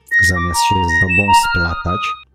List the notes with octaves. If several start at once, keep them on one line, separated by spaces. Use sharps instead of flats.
A#6
D6
A#5
A#6
E7
A#5
F6
D#6
D#6